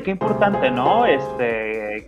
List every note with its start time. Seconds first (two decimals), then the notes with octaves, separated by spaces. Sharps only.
0.21 D2 C3 G3 G#4 C5
0.53 G#4 C5
0.85 G#4 C5
1.07 G#4 C5